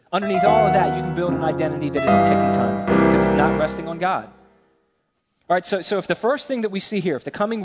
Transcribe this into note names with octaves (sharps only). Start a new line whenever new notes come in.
E5
F5
D#2 D#3 F#3 B3 E5 F#5
F2 C#3 F3
E5
G1 G2 E3 G3 D#5 F5
C2 C3 E3 G3 A#3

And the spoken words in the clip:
Underneath all of that, you can build an identity that is a ticking time bomb because it's not resting on God. All right, so, so if the first thing that we see here, if the coming